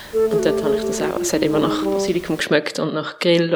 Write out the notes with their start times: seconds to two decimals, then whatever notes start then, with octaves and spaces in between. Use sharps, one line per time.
0.13 A3 A4
0.31 G#4
0.39 F#4
0.48 G4
0.64 G#4
0.82 G4
0.98 F#4
1.16 F4
1.33 D#4
1.49 G#3
1.82 G3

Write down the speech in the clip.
Und dort habe ich das auch, es hat immer nach Basilikum geschmeckt und nach Grill